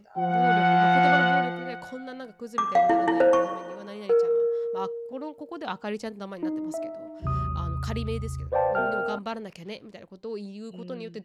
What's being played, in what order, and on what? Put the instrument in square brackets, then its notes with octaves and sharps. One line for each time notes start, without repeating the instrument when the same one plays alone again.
[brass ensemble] F3 F#5
[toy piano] D6
F5
E4
E4
C5
C#6
[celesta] A#4
[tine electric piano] D#4
E5
A1 D#2 C3 D#6
B4 C5 D5 F5 G5 A5
B3 A#4 E5 G5 F6